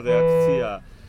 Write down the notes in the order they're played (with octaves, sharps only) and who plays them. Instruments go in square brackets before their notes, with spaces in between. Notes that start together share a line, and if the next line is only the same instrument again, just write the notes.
[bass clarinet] E3